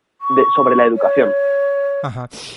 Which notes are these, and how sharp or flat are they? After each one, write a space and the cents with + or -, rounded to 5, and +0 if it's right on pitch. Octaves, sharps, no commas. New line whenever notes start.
C#6 +15
C#5 +15